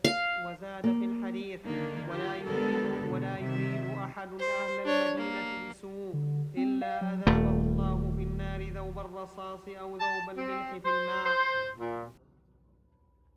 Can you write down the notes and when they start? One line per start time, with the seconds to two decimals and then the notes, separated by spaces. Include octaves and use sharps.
0.04 F5
0.84 A#3
1.64 D3 D#3 A#3 D4 D#4
2.09 F4 G4
2.46 D3 G3 G#3 B3 A4 A#4
3.04 B2 D3
3.40 C3 D#3 G3 E5
4.39 C5
4.85 D4 C#5
5.18 A#3
6.13 D3
6.57 C4
6.82 F5
7.01 F#3
7.27 D#1 A3
9.99 A5
10.36 C4
10.85 C5
11.24 C5
11.79 A#2